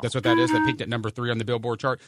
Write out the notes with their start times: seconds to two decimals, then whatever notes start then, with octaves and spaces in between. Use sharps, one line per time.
0.24 E4
0.48 D#4